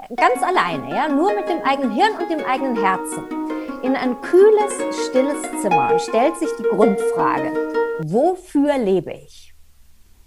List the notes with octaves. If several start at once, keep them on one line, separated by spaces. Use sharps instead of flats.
F4 F#5
C#4
G#4
C#4
F4
C#4
G#4 D#5
G#4
C#4
C#4
G#4
G#4
F#4 C#5
D#4
A#4
D#4
F#4
D#4
F4 C5
C#4
G#4
C#4
F4
C#4
F#4 C#5
C5
D#4 C#5
A#4
D#4 C#5
F#4
F5
D#4
A#4 G#5
A#4
F4
F4
A#4
A#4
A#4 F5
A#4
D#4
D#4 D#5
A#4
A#4